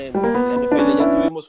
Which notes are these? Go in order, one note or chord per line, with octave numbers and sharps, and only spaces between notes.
G3
A#3
B3
B3
D4
C#4
E4